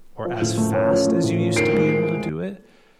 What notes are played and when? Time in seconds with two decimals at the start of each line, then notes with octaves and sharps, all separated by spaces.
0.25 F3
0.42 A2
0.57 A3
0.74 C#4
0.91 F3
1.07 A3
1.24 A2
1.40 F3
1.56 D#3 C7 D7
1.73 G#3